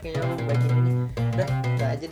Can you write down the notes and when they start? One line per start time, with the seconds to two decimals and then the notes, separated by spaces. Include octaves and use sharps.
0.15 C#3
0.22 C3
0.38 A#2
0.49 A#2
0.54 B2
0.69 B2
1.17 A#2
1.33 A#2
1.42 C#3
1.47 C3
1.64 B2
1.79 A#2